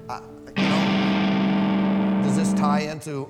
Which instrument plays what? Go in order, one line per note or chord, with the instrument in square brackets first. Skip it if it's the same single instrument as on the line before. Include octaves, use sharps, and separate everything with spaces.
[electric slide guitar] G3 A3 C4 D#4